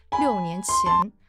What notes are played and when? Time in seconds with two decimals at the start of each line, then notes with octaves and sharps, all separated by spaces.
0.12 G#5 B5
0.69 C6
0.86 A5 C6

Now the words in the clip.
六年前，